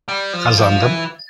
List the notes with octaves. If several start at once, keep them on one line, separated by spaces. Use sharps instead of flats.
G3
F3
F3
E3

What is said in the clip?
kazandım.